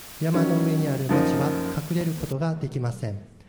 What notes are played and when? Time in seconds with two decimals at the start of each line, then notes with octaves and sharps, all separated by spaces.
0.34 D#3 F#3 C#4
1.09 F#2 F3 A#3 D#4